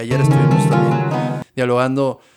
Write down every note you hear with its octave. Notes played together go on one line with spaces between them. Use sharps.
C#3 A3
D#3
C#4 F4
E3
G3 A3
C#4 F4
F#3
B3 D#4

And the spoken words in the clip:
ayer estuvimos también dialogando